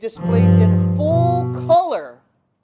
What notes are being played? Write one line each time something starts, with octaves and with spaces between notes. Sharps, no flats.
G2 F3
B2